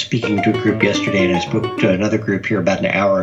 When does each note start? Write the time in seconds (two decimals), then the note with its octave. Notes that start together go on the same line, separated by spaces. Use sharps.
0.24 A#4
0.38 F5
0.54 F#4
0.68 A2
0.80 A#4
0.95 D4
1.07 D5
1.19 F4
1.34 G#5
1.47 C#2
1.64 F#4
1.78 D4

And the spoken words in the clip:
speaking to a group yesterday and I spoke to another group here about an hour